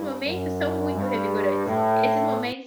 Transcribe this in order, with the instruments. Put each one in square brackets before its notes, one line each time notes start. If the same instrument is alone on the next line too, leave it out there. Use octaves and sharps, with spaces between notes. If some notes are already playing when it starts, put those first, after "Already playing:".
Already playing: [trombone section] G2
F#2
G2
A2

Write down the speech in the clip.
momentos são muito revigorantes. Esses momentos